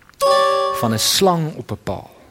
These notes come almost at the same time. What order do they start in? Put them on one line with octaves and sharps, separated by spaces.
C#5 G4 D5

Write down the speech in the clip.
van 'n slang op 'n paal.